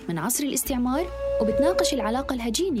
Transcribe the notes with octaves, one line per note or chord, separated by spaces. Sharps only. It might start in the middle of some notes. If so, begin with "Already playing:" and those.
C#5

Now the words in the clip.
من عصر الاستعمار وبتناقش العلاقة الهجينة